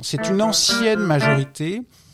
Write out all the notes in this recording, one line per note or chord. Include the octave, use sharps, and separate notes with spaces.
E3 A3
E3
G3 A#3
F3
A3 D4 F4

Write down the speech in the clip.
C'est une ancienne majorité